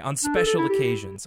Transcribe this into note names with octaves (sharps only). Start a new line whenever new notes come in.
D4
A4
A4
E4
G4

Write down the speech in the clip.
on special occasions.